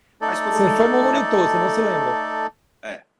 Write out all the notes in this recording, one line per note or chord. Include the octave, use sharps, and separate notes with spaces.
A3 D#4 A4 D5